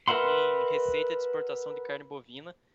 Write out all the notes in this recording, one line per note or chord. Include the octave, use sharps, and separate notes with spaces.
A#4 B4 E5 F#5 C6